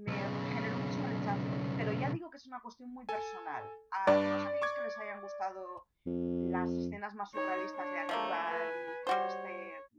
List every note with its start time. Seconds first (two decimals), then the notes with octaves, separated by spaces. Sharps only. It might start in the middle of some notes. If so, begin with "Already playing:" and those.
0.08 B1 C#3
3.09 A4 G#5
4.07 G2 D4 B4 D5
4.62 C#6 D6 G#6
6.07 F2
7.35 D#4 C#5
7.74 D4 C#5
8.09 F3 A3 A#3
8.45 B4 G#5
9.07 G3 F#4 C5 C#5